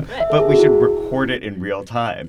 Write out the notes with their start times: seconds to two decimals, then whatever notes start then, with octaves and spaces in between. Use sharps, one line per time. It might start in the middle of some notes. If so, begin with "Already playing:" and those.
0.20 E5
0.30 A4
0.40 G#4
0.49 F#4
0.59 E4